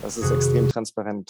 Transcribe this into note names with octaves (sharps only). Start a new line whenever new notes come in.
F1 F2 C3 D#3 F#4 G#4